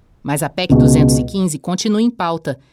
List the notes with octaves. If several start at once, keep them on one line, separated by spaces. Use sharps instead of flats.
C#2 B2 G#3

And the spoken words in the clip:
Mas a PEC 215 continua em pauta